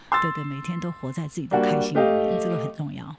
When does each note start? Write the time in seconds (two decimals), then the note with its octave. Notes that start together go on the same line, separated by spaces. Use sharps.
0.12 C6 E6 A6
1.51 G3 A#3 D4 F#4
1.95 A3 G4 D#5 F5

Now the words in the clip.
对对，每天都活在自己的开心里面，这个很重要。